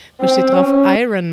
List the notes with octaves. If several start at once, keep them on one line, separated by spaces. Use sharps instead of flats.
C4
C#4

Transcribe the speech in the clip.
Da steht drauf Iron